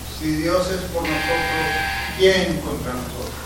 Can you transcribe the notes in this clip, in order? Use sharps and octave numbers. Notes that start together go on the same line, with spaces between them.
A#2 G#3 G5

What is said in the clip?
Si Dios es por nosotros, ¿quién contra nosotros?